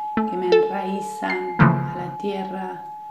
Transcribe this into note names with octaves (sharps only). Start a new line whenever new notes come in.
A3
A4
C7
C#3 E3 F3 A3 A#3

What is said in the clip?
que me enraizan a la tierra,